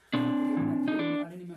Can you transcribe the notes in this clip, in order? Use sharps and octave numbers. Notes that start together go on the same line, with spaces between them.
B2 C4 D4
A2 E3
D#4
E3 D4